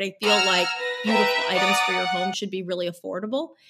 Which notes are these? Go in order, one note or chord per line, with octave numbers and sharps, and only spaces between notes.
F#5 A#5 E6 F6 G#6
B4 A#6
B4 E5 G5 A#5
D5 F#5 A#5 D#6 A6
F#5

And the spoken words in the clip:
I feel like beautiful items for your home should be really affordable.